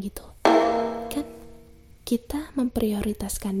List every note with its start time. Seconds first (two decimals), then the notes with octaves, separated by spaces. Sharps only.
0.45 E3 A#3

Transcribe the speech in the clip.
gitu. Kan kita memprioritaskan